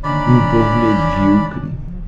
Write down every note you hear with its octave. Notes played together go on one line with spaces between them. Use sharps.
D3 D#3 A#3 C#4 D4 D5 B5